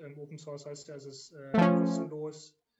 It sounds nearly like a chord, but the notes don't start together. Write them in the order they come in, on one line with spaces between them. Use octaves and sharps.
A3 F3 C#4